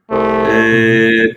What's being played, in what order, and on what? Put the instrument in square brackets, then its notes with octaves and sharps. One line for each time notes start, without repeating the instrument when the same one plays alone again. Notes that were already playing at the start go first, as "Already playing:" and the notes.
[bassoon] C2 [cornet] A3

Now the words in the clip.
é, uhum.